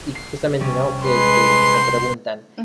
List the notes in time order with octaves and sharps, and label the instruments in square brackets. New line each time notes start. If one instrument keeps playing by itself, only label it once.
[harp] C7
C3 G3 C#4
[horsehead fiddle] G#3 B4 [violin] C6 C7
[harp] F#5 A#5 G6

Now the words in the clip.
Y justamente, ¿no? Que, que me preguntan